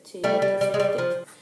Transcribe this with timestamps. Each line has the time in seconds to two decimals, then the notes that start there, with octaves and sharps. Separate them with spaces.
0.24 G3 A3
0.42 G3
0.61 G3
0.74 G#3
0.80 G3
0.98 F3